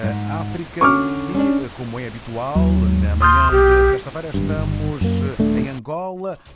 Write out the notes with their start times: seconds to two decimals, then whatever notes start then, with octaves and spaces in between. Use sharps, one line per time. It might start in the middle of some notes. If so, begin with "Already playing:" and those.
0.03 G#2
0.81 D3 C#4 C#6 D6 F6
1.34 C#4 D4
2.55 D#2 F#3
3.22 C6 D#6 F6 G6
3.51 B1 G4
4.34 G#1 G2
4.57 G1
5.01 F#2 A#3
5.39 D#1 A3 D4